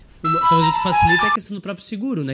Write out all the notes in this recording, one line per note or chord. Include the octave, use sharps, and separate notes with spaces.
E6
B5
A#5
A5
G#5
A6
D6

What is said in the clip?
o- talvez o que facilita é a questão do próprio seguro, né?